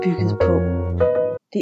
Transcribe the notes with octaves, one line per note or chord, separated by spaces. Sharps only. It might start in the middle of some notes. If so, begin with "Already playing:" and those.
Already playing: F#4 A#4
G#2
F2 A#4 C#5
B4 D#5
B4 D#5